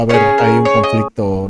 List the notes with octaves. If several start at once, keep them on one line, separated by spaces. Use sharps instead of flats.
C#4 G#4 C#5
A#4
C#5
D#5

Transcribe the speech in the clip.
a haber ahí un conflicto,